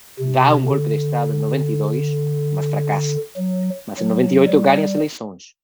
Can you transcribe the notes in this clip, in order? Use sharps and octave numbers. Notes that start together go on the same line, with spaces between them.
C3
D3
F#3
F#3
G3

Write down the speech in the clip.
dá um golpe de Estado em 92, mas fracassa. Mas em 98 ganha as eleições.